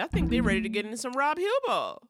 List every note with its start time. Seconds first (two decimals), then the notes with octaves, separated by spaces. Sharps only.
0.13 E3
0.21 E4
0.29 A#3
0.37 F3
0.45 A3